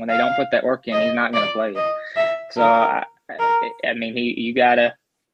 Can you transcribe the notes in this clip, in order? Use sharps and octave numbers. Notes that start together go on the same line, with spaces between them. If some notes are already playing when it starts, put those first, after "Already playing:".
F5
D#5
D5
D#5
E5
A#4
A#4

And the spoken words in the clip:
When they don't put that work in, he's not going to play you. So I, I mean, he you gotta